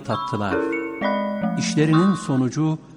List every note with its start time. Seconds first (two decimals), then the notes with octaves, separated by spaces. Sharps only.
0.11 B5 C#6 E6
0.51 C#4 E4 A4 A#4
0.72 C#7
1.01 G#3 D5 D#5 B5 F#6
1.42 F3 A3
1.93 C6 C#6 D#6 F#6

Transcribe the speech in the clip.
tattılar. İşlerinin sonucu